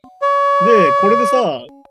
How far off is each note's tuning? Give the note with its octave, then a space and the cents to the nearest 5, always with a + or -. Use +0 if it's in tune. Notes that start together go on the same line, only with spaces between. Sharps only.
C#5 +30